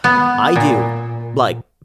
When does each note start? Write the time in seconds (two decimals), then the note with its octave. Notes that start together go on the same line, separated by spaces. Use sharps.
0.04 B3
0.56 A#2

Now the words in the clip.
I do. Like